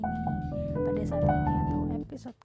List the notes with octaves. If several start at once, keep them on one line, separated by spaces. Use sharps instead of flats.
E1 F#5
D2 F#5
E1 D5
D3 B4
E1
D5
D2
F#5
E1 A5
D3